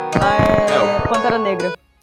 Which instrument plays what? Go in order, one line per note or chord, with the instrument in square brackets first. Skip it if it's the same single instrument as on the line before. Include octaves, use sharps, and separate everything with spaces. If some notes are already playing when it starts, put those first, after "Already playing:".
Already playing: [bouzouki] D#3 F#3 B3
D#4
C#4
A2 E3 B3 D#4
C#5
B4